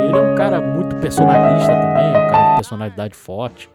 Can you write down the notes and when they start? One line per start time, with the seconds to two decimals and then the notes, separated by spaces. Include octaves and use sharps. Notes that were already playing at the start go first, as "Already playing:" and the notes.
Already playing: C#3 G#3 C#4 D#5
0.13 C#5
0.40 D#5
1.17 D#3 G#3 C#4 F#5
1.34 D#5
1.43 E5
1.62 E5
1.69 D#5
1.95 E5
2.15 D#5
2.34 A5